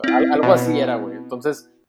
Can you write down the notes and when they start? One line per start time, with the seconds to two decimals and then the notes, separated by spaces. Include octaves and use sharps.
0.04 C4 E4
0.43 B2